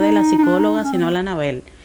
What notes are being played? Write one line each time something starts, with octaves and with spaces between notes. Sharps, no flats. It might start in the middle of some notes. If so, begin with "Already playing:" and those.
Already playing: D#4
D#4
D4
D#4
D4
C#4
C4
B3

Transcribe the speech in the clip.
de la psicóloga, sino la Anabel,